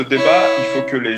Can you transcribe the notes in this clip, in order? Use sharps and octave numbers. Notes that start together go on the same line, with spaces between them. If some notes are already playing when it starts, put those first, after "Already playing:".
E4 C#5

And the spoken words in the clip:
débat, il faut que les